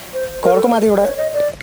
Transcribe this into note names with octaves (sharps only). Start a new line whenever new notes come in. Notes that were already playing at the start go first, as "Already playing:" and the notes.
C5
A#4
A4
C#5
D#5
D5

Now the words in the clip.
घरको माथि एउटा